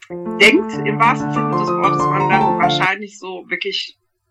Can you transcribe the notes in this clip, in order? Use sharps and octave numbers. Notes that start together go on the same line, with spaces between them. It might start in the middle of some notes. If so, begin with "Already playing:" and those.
F3
A3
A3
A3
D3
D3
A3
D3
A3 D6
F3 C6
F3 D#6
D3 D6
D3 C6
F3
A#5
A3 G5
A5
F3
D3 F5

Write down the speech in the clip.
denkt im wahrsten Sinne des Wortes man dann wahrscheinlich so wirklich